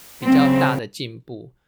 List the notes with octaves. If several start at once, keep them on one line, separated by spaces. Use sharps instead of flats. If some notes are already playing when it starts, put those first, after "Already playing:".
C#3 F#3 C4